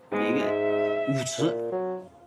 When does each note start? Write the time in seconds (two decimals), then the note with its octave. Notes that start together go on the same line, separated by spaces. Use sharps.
0.12 G#2 G#3 B3
0.42 E5
1.38 A#2
1.72 F#3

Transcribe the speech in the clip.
的一个舞池，